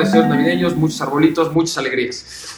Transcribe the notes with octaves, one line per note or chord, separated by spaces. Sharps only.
G3
A3
B3
C4